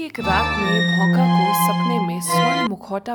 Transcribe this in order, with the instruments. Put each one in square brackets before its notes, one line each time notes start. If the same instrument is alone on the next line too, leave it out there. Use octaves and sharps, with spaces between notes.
[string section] D#2 [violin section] A5 D6 E6
[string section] F3 [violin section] A#6
[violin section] G#5 C6
[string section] E3 F4 [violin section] C6 B6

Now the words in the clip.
एक रात में भौका को सपने में स्वर्ण मुखौटा